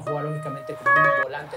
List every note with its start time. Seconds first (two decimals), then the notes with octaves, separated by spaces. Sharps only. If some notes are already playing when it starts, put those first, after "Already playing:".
0.07 D#5
0.86 C#5
0.96 D#5
1.04 C#5